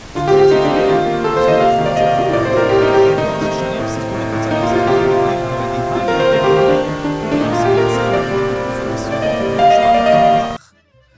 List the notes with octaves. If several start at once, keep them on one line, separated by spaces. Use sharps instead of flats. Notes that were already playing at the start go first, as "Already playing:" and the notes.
D3 F4
G4
C4
G4
A3 D#4
D4
C4
D#4
D#3 F4
A#3
A#3 A4
C5
A#3
D#5
C3 F5
D#3
D5
C3 D#5
C3
A2 D5
C5
C4
A#4
A2 G4
D#4
C4
G4
D#3
D#4
A3
A3 D#4
C4
A2
C4
A2
A2
A#3 D#4
F4
C3
F4
C3 G4
G4
C3
F4
C4
A#2
C4
C4
C4 F4
A#4
D#3
C5
A3 A#4
G4
D#3
G4
D#3 D4
D#3
D#3 D4
A3
D4
A#2 D#4
F4
A#2
G4
A#2 A#4
C4
A#2 D5
G3
C4
C4
A2
A2
D5
A#3 D#5
G3
G3 F5
D#5
A#3
F5
A#3 D5
D#5
D#3
D#5
D#3